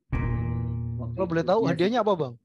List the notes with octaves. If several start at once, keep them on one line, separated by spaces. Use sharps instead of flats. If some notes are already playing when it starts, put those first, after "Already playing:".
E2 A#2 D3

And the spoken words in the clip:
Hmm. Kalau boleh tahu ya, hadiahnya apa bang?